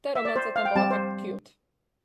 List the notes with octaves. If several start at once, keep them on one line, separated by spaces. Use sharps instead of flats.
E5
D5
C5
F5
G5
G3 C4 G4 A5
C5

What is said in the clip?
Tá romanca tam bola fakt cute.